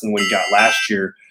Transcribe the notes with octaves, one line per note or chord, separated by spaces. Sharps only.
E6 B6 C7 F7 F#7
E6 G6 D7 E7 F7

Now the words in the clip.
than what he got last year.